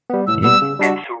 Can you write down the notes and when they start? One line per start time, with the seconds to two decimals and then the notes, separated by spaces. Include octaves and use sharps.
0.10 G3 B3
0.27 A2 E6
0.43 G3 B3 E6
0.62 C#3
0.79 G3 D4 F#4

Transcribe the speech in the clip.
Mhm. And to